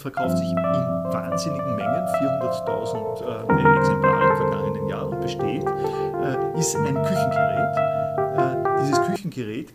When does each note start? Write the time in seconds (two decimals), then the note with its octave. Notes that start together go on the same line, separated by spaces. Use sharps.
0.17 F5
0.24 G2 F3 C4 E5
0.57 E5
0.64 D5
1.05 C5
1.32 D5
1.59 D5
1.81 F5
1.86 E5
2.14 E5
2.41 C5
2.67 A#4
2.95 A4
3.49 E2 D3 G3 C4 A#4
3.65 A#4
3.77 C5
4.04 C5
4.13 A#4
4.21 C5
4.31 A4
5.12 F4
5.39 G4
5.66 G4
5.84 A4
5.93 G4
6.14 F4
6.34 G4
6.54 A#4
6.75 G2 D3 A3 A#4
6.96 E5
7.06 E5
7.16 F5
7.31 E5
7.36 F5
7.57 F5
7.77 E5
8.18 G4
8.38 F4
8.65 G4
8.93 F4